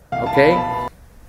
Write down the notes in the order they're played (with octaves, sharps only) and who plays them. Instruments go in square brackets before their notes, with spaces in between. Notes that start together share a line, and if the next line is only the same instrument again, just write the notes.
[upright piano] C2 F5
A5
B5
B2 B5
A5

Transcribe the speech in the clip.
Okay?